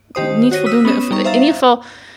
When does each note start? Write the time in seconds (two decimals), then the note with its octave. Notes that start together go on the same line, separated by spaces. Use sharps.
0.15 D#3 G4 C5 D#6
0.51 F#4 C#5 A#6 D#7
0.66 D#6 E6 F#6 B6
0.85 B3 C#4 D#6 E7
1.11 G3 D#4 A#5 C#6
1.25 C5 E5 F5 A#5 A6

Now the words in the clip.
niet voldoende, of in ieder geval